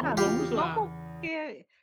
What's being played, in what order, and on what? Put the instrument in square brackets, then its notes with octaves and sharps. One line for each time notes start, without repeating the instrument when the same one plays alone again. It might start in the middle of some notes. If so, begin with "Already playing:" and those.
Already playing: [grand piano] E2 C#3 E3
[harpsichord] F4 G4